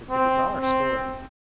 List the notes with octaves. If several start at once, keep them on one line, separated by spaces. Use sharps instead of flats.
C4
C4